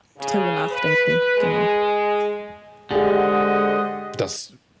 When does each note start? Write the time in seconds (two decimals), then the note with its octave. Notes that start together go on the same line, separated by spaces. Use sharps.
0.16 C#3
0.72 B4
1.38 G#3
2.91 D3 G#3 G4 G#4 C5 D#5 F#5